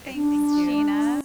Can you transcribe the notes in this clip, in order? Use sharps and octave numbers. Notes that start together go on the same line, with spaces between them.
D4